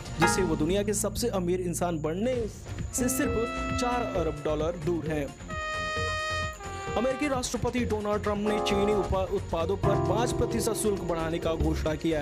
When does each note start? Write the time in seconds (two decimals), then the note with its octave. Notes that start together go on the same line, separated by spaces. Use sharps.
0.22 A#1 G#3 A3 G#4 A#4
2.98 C4 E5
5.50 D#5
6.60 G4
8.44 C4 F4 G#4 D5
9.83 C3 D#3 E4 F4 G4
11.60 C#2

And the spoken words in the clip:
जिससे वो दुनिया के सबसे अमीर इंसान बनने से सिर्फ़ 4 अरब डॉलर दूर है। अमेरिकी राष्ट्रपति डोनाल्ड ट्रंप ने चीनी उत्पादों पर पाँच प्रतिशत शुल्क बढ़ाने का घोषणा किया